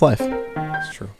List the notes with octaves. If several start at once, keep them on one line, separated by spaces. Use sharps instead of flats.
C4
A#4
D#3
G6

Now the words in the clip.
life. It's true.